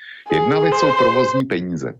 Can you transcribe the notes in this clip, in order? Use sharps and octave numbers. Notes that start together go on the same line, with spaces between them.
G#4
C5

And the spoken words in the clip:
Jedna věc jsou provozní peníze.